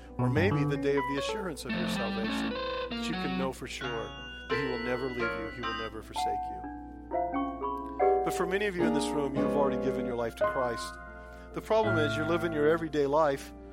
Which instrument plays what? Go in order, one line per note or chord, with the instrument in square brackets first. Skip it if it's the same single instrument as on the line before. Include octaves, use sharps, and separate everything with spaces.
[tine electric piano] B2
G2
D3
C#4
B5
C#5
A4
[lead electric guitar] F3 A3
G3
A3 C#4
B4 C5
A#3
F#3
[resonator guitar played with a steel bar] C#3 C#4 [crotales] F#6 F7
[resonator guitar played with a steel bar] C4 A4 A#4 [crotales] E6 B6
[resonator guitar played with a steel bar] F3 A#4 C#5
[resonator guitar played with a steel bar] C4 [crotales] D#6 E6 G6
[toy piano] F#5 A5
D4
E4 F4 C5 E5 F5
C#4 G5 C#6
G#4 B5 C#6
G4 G#4 B4 D5 D#5 F#5
[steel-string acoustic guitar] A#3 D4 G#4 G#5 A#5
F3 G#3 B3 C#4 G4
[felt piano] D#5 C6 [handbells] F#6
[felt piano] A2 [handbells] E5 F6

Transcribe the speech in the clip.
Or maybe the day of the assurance of your salvation, that you can know for sure that He will never leave you, He will never forsake you. But for many of you in this room, you've already given your life to Christ. The problem is you're living your everyday life